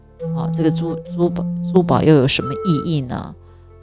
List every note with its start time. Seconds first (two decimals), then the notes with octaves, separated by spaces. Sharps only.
0.21 E3
1.07 F3
2.42 A4